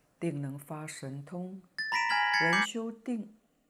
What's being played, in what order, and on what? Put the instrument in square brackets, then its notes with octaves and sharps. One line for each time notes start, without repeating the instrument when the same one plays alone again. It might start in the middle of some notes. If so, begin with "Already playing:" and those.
[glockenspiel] A6
A#5 B5 A#6 B6 D7 E7
G#5 A#5 F6 G#6 B6 F#7
G#6 A6 C7 C#7
D6 G6 C7 C#7 F#7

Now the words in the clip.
定能发神通，人修定。